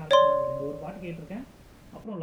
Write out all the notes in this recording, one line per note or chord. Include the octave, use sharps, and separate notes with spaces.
C#5 D5 C6